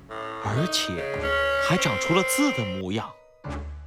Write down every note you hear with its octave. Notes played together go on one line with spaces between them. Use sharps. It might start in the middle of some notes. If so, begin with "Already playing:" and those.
A2
D#4
C#3
C#4
C4